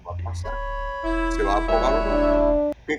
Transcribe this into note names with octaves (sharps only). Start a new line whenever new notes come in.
F2
D1 C#5 B5
E1 E4
F#3 G3 A3 E4 C#5 E5
D4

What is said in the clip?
va a pasar? ¿Se va a aprobar o no? ¿Qué